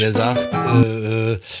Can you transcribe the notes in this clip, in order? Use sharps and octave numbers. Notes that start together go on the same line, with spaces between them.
B3
D5
G#2 E3 G5
A#2 C4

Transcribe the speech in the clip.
Der sagt, äh, äh,